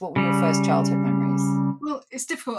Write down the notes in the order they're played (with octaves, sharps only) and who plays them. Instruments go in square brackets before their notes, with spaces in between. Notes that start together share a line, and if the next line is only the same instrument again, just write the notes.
[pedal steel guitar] C#3 G3